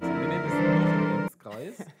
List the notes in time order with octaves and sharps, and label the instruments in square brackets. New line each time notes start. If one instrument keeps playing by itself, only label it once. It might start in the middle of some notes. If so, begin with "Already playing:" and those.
Already playing: [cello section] F2 D3 A3 E4 [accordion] A#4
[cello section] E3 G3 D4 A4 C5